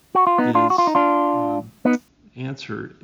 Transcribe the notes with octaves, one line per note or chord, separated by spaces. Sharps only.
F#4
F4
B3 D#4
D4 F4
F#4
F4
D#4
D4 F4
B3 D#4